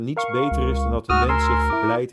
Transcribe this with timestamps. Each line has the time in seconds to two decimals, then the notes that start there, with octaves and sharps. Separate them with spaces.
0.16 A#4 F5 C#6
0.51 C#2
1.10 D2 F#4 D#6 F6
1.29 A#4 G#5 C6 E6
1.70 E4 D6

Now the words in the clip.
niets beter is dan dat de mens zich verblijdt